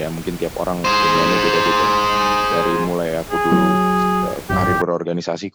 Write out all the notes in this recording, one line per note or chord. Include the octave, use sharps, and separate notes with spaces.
G#4 C5
G#4
F#3
G#1 F#2 G4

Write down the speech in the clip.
ya mungkin tiap orang iniannya beda-beda dari mulai aku dulu uh, karir berorganisasi,